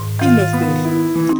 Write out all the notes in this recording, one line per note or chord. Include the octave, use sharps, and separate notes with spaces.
F4
B3
E4
E3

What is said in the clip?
y los de él.